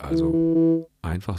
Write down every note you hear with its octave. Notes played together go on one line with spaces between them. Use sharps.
E3
E3
E3